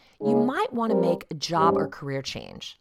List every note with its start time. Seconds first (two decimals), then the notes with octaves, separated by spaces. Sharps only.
0.19 C#3 G#3 D#4 G#4
0.88 G3 C4 G4 A#4
1.57 G#2 G3 C#4 G4